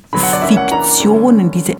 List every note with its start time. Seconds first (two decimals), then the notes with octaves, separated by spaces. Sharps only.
0.13 D3 F#3 B3 B5
0.23 F#5
0.33 D5
0.42 E3 A#3 C#4 E5
0.57 F#5
0.71 E3 A#3 D4 A#5
1.00 D3 G3 C#4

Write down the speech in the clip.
Fiktionen, diese